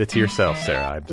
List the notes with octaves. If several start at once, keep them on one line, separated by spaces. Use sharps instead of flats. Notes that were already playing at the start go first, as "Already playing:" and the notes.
G3
B5
D#3
C5 E5
A5